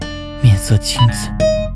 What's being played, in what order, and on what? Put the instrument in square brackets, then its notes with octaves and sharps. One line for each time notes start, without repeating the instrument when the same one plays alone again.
[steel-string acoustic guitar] D4
[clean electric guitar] C3 B5
G#2
[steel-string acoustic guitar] D#5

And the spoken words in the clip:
面色青紫，